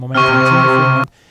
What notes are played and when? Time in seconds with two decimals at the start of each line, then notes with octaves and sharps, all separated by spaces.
0.14 C3 C#6 F6